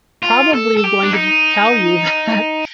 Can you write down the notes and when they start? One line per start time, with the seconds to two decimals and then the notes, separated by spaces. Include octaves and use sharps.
0.23 F4
0.53 A4
0.77 A4
0.84 G4
1.03 D4
1.13 D#4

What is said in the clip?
probably going to tell you that